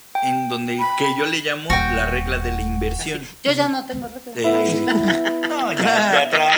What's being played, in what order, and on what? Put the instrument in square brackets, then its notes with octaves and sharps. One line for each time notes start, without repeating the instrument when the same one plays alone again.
[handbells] G5
[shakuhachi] B5
[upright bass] D#1 [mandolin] F#4 G5
[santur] B3 E4